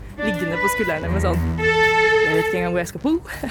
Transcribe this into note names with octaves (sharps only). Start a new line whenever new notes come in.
D4
B4
E2
A4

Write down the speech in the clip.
liggende på skuldrene med sånn Jeg vet ikke engang hvor jeg skal bo.